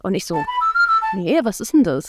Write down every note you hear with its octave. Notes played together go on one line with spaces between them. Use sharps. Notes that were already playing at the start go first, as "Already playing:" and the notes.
A5
B5
E6
F6
E6
A5